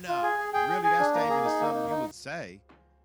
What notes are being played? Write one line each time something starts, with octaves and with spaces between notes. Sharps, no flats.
F4
G#4 G#5
G#4
G#4 G5
G#4
G#4 G#5
D4
A#3 A#5
G#4
D#4
A#3
D#4
D#4